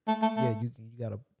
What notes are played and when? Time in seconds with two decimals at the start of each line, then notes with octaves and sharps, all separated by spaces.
0.08 A3
0.22 A3
0.36 A3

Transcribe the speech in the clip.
yeah, you you got a